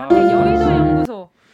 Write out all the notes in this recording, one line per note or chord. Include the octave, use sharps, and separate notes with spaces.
G3 F4
D2
D#3